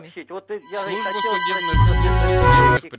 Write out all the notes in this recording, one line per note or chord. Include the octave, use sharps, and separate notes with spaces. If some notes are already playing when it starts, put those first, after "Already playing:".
B5 G6
A1 C#4 F#4
C3 B4 D#5 D6